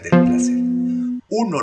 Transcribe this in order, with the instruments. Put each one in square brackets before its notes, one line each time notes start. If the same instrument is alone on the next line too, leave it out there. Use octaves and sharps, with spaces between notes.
[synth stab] F3 [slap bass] B3